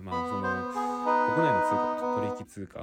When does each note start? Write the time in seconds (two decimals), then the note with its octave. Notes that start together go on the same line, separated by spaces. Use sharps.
0.11 B3 B5
0.43 B3 C5
0.75 B3 G#4
1.06 D#4 B4
1.37 D#4
1.69 B3
2.01 B3